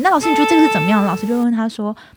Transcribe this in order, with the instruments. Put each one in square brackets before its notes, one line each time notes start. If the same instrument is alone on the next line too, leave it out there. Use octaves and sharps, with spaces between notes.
[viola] A4